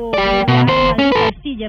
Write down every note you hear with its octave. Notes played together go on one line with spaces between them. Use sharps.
G4 D5
B2
D#2 C5
C#4
A4 B4